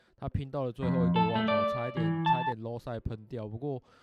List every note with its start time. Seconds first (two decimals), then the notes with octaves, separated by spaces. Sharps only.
0.83 F2
1.16 A4
1.35 A3
1.48 D5
1.97 E3
2.26 A5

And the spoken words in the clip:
他拼到了最后一个弯哦，差一点差一点 low side 喷掉，不过